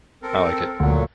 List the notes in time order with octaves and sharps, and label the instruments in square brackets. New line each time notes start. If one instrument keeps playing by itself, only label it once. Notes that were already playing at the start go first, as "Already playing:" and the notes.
[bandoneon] C4 A4 A#4
[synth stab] D2 [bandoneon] A#2 F#3